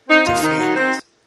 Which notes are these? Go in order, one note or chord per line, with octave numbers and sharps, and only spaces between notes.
C4 D#4
D#2 F4
D#3 D#4
F#3
C4